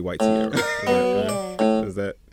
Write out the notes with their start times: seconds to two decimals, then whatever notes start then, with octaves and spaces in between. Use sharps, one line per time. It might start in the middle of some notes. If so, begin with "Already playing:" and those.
0.20 A2
0.57 A#4
0.87 B3
1.29 D5
1.59 A2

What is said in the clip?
white tee era is that yeah. Is that